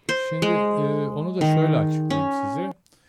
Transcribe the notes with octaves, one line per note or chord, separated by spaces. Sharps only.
C5
G#3
D#3
C#4